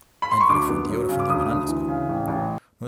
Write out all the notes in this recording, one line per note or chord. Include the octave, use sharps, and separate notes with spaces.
B5
C6
C#6
D2 D6
B3
F#3
C#3
D6
D2 D#6
D2
E3
C#3
A1
A1